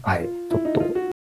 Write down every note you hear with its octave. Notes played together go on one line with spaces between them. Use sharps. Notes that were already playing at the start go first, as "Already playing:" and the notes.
F4
E4
D#4
F4
F#4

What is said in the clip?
はい、ちょっと